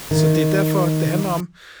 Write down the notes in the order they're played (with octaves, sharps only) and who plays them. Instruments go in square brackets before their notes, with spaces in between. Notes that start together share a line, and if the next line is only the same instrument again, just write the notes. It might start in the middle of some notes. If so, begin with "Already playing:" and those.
[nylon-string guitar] D#3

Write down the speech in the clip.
Så det er derfor, det handler om